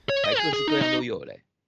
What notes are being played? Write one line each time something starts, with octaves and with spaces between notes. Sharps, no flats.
C#5
D#5
G#4
G#4
D#4
D#4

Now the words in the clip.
还各式各样都有嘞。